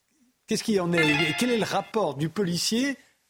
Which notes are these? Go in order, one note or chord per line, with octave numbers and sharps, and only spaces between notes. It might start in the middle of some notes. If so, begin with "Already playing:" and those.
F4
A5
E5
G#5
F5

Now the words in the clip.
qu'est-ce qu'il y en est? Quel est le rapport du policier